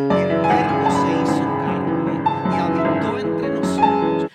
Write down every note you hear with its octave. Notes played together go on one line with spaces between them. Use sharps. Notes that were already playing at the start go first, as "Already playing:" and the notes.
Already playing: C#3
F#2 D5
E3 E5
G#5
G#1 F#5
C#3 G#5
F#2 A5
B5
E3
G#1
C#3
F#2
E3
G#1
C#3 A5
F#2
G#5
E3
E5
G#1
G#3
E3
C#4
F#2
G#5
G#3 A5
E3